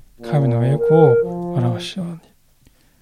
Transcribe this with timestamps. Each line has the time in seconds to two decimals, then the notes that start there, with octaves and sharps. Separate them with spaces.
0.20 A#2
0.79 A#4
1.22 F3